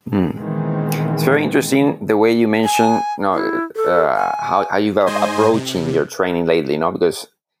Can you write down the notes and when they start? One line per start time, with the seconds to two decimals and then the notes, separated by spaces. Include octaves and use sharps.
0.36 A#2 D#3 E3 G#3 B3 C4
2.64 G#5
3.34 E4
3.76 A4
4.16 G#5
5.06 G#2 C5 D#5 G#5
5.53 C3